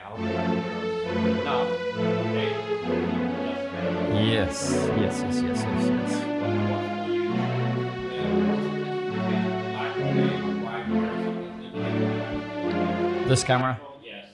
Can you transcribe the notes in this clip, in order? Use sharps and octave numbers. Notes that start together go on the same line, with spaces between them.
F#2 F3 A3 A4
A4
F#2 F3 A3 B4
A2 F3 A3 A4
G#4
F#2 F3 A3 B3
C#4
F#2 F3 A3 D4
C#4
F#2 D3 F#3 A3 B3
B3
A2 F#3 A3
D4
G#2 G#3 F4
B2 F#3 A3 F#4
F#4
F2 D3 G#3
A2 F#3 A3 F#4
F2 C#3 G#3
F2 F3 A3
A2 F#3 A3 D4
F#2 F3 G#3 F4
F#4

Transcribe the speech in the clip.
I hope you can hear us enough for today, but we will adjust it. Yes, yes, yes, yes, yes, And yes. for people watching on YouTube, uh, we are also testing the Facebook Live today. Why Perry sometimes looking at the actually at the This camera Yes.